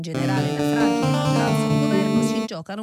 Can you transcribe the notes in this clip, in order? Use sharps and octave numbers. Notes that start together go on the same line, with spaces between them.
C3 D4
D3 D4
D3 D4
A#3 D4
D3 C4
D4
D3 C4
A#3
D3 A3
D3 A3
G3
A#3